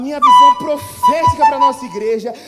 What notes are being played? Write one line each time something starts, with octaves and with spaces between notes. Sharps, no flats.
D6
B5
B5
B5
A5
B5